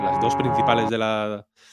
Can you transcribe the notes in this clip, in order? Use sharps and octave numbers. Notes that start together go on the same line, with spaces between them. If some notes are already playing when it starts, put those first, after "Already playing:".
Already playing: C#3 G#4
F#2
C#3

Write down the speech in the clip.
Las dos principales de la,